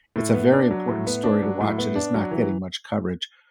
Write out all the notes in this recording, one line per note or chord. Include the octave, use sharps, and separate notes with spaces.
A2
B3
D4
F#3
A2
B3
D4
F#3
A2
B3
D4
F#3
E3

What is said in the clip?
It's a very important story to watch. It is not getting much coverage.